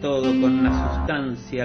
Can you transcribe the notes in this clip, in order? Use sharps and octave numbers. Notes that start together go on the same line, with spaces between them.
C4
C#2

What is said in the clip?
todo con una sustancia